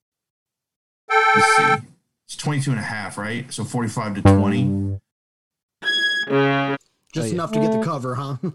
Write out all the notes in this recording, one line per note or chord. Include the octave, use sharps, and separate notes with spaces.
A4 G5
G2
G#6
C#3
A3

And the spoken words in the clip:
let's see, it's 22 and a half, right? So 45 to 20. Just oh, yeah. enough to get the cover, huh?